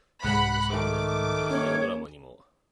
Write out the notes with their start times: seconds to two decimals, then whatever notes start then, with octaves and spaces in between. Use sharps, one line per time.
0.24 C2 G#2 G#3 F#5 B5 F#6
0.71 D#3 A3 D6
1.50 A#3 C#4 C#5